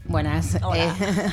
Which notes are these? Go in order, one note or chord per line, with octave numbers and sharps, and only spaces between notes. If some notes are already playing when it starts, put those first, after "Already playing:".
F2 G#2